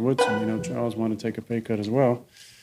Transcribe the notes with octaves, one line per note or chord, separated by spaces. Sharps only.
B4 F#5